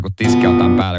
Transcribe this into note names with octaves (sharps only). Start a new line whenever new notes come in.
B2 B3 F4
F4
D4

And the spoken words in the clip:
kuin tiskialtaan päällä.